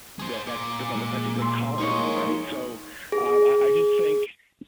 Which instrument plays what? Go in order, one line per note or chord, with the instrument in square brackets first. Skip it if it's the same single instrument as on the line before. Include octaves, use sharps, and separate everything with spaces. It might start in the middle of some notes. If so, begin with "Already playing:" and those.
[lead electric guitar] G#4 C5
A#2
[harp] G#3
C6 E6
[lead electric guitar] F3 G#4 [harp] A#3 D#4 C#5
[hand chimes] G#4